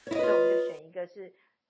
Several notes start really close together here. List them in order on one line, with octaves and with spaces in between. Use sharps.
C#5 E4 D#5 B4 F4